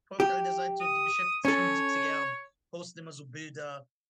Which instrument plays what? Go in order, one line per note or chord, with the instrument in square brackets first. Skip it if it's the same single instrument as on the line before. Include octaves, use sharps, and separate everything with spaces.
[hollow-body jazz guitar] G4
[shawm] D#6
[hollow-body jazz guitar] C#4 A4 [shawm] C#5